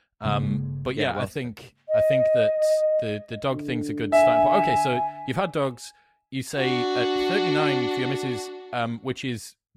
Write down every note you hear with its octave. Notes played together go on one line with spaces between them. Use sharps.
G1 C#3 G#3 A#3
D#5
D3
E5 G#5
D4 F#4